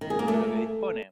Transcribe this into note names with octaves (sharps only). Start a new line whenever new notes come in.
D#3
G#4
A#3
A3